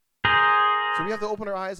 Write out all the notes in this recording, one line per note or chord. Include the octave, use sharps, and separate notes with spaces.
G#4 A#4 C5